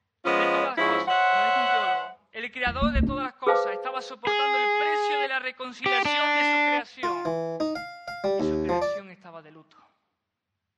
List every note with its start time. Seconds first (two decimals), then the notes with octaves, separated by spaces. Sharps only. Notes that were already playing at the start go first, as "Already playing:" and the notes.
0.24 F3 G#3 B3 C#4 F4 D#5
0.77 G#2 F3 C#4 E4
1.08 C5 C#5 E5 F#5
2.67 E2
2.82 A#3
2.95 D2
3.07 D4 F4
3.47 G#4 B4 C5 F5 A5 D6
4.27 G#4
5.86 G4
6.05 D4
7.03 F4
7.25 E3
7.60 D#4
7.75 F5
8.08 F5
8.24 G3
8.40 D#2
8.69 F3
8.82 D5